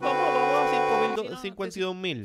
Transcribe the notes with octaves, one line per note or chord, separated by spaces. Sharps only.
D3 C4 F#4 B4